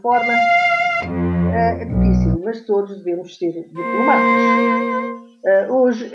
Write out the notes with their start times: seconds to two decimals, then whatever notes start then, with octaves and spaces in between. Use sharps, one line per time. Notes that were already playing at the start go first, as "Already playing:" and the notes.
0.13 F5
1.04 F2
1.89 B1
3.81 A#3 C5